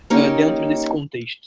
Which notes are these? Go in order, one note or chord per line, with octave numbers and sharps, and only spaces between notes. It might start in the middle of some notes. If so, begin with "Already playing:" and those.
A#3 C#4 D#4 G4 A#4